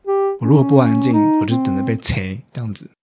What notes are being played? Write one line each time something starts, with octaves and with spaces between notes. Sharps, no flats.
G4
C#4
D#4
C4